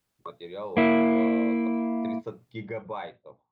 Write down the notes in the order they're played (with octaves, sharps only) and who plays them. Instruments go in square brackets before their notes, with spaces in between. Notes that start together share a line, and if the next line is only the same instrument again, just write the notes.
[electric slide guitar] A#3 E4